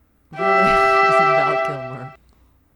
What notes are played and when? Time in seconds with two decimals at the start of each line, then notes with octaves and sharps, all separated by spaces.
0.37 G4 E5